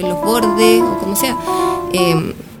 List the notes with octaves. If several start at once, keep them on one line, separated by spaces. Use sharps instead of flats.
D4
E4
F4
F4
E4
E4
F#4
F4
F#4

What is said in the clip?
en los bordes o como sea? Em,